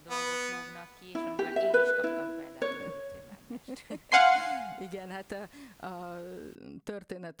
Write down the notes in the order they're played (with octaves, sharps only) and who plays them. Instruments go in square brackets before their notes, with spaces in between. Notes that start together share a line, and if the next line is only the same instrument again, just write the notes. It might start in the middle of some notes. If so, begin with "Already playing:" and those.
[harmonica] B3
[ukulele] E4
G4
E5
B4
E4
C#5
[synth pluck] F5 F#5 G#5 C6 C7